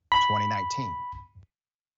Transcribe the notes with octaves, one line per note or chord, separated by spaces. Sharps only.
B5